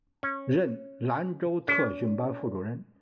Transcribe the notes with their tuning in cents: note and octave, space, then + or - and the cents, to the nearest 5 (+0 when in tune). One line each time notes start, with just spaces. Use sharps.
C#4 -20
C#4 +45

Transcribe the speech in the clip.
任兰州特训班副主任。